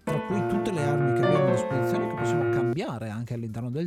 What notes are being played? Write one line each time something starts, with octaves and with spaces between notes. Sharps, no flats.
A3 B4
A#2
A3
A#2
A#2
F#3 D5
C#5
A3 C5
A#2
A3
A#2
A#2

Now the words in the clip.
tra cui tutte le armi che abbiamo a disposizione che possiamo cambiare anche all'interno del